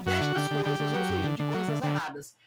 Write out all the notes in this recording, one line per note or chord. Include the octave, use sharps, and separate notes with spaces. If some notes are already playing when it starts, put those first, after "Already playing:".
F#2 F#4
D3
D3 G4
D3
D3 G4
D3
F#3
F#2
D3
D3
F#3
D3
D3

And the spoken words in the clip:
destas coisas, ou seja, de coisas erradas.